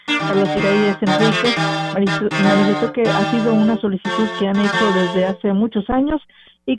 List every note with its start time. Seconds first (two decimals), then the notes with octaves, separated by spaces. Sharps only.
0.08 A#3 D4
0.20 D#3 G3
0.33 D3
0.45 D3
0.57 C3 D#3
1.07 D3 F3
1.19 D#3 G3
1.31 F3 A3
1.44 G3 A#3
1.56 D#3 G3
2.07 D#3 G3
2.31 C3 D#3
2.43 D3 F3
3.05 D#3 G3
4.05 F3 A3
4.54 A3
4.63 G3
4.72 F3 A3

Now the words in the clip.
Carlos Iraíes Enríquez, manifestó que ha sido una solicitud que han hecho desde hace muchos años y